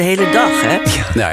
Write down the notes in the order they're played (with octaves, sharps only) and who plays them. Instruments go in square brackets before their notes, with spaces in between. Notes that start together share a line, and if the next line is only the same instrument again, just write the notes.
[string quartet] C#4 D#4 [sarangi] D#5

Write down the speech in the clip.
hele dag, hè? Nou